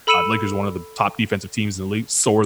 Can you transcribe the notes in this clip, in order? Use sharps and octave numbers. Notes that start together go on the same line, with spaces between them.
A4 B5 E6 C#7 D#7 E7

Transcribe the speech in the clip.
Uh, Lakers one of the top defensive teams in the league. So are